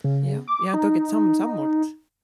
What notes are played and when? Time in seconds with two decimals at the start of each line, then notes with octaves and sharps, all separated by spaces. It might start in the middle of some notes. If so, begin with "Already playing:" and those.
0.04 C#3
0.48 D6
0.74 D#4